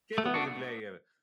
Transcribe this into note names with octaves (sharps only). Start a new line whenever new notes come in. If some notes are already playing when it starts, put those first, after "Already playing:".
A3
B3
D4 F#4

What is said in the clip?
Και το multiplayer